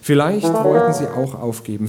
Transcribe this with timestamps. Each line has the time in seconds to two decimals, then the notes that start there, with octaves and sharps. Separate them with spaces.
0.43 E3
0.53 A3
0.64 F#3
0.74 A#3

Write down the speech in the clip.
Vielleicht wollten sie auch aufgeben.